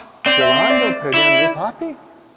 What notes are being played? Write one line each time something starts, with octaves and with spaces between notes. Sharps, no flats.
C4 D5
E5
E5
D5
E4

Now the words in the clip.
llorando, perdiendo a mi papi,